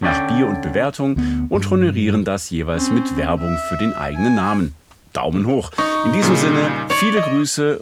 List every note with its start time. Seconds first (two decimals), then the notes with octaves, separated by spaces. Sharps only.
0.03 D3 C#4 D4 D5 G5
1.16 D2 B3
1.54 G2
2.73 C4 C#4
3.40 E5
4.16 G#5
5.78 D#4 C#6
6.22 A#2 C#3 G3
6.90 C#5 D5
7.17 D#5